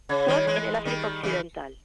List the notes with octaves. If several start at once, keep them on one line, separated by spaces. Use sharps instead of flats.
C#3 C#5
D#3 G3
E3 G#3
D#3 G3
C#3 E3